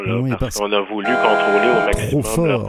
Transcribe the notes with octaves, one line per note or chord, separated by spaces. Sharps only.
E3 G#3 F5 G5